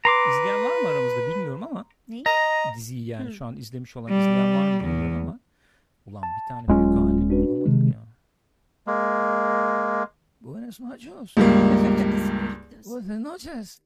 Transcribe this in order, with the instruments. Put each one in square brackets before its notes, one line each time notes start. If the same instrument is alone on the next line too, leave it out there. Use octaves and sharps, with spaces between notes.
[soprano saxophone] B4 [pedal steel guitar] A#5 C6 D6
[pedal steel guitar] D#5 [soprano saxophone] A#5
[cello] G3
E2
[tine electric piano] A5
[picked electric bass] D#1 G#3 C#4 [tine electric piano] F#3 F4
[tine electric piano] D4 F#4 B4
C3 D#3 G#3
[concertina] G#3 A#3
[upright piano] C#2 G2 G3 A#3